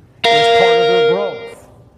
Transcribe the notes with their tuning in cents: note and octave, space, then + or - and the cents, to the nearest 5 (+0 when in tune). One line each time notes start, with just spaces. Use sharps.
A#4 +0 F5 -15